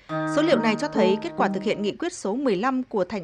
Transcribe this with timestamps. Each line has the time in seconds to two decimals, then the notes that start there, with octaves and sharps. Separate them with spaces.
0.09 D#3
0.52 A#3
0.95 A3
1.38 G3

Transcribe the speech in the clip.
Số liệu này cho thấy kết quả thực hiện nghị quyết số 15 của thành